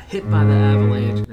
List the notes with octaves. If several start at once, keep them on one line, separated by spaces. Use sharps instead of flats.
G#2